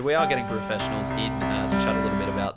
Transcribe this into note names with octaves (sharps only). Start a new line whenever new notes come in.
G3 G5
G3
C2
C2
C2
G3